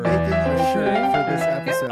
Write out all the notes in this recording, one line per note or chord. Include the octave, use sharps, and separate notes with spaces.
E2 D5
E5
C4
G5
G3 G5
F5
G5
F5
E3
E5
C5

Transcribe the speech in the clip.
I'm making a okay? shirt for this episode.